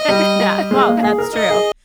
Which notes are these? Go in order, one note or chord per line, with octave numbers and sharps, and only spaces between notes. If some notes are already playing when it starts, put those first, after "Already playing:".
Already playing: D#5
G3
G#3
A#3
G#4
A#4
A#4 D#5
G#4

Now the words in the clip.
yeah, well, that's true.